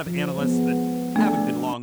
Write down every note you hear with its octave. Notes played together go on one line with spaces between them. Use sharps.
F3
G#3 B3
A3 D4 A4